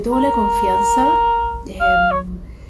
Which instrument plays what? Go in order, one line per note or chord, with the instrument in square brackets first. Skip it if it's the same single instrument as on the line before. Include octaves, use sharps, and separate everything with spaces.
[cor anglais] A#4
F5
C#5